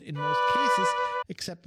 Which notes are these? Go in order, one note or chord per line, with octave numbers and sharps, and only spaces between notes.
B4 D5